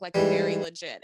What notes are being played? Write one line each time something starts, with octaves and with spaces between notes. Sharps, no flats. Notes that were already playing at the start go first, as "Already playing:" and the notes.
G#2 E3 G3